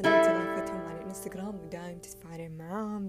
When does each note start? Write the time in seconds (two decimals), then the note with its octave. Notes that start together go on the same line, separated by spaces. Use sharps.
0.04 G3 E4 A4 E5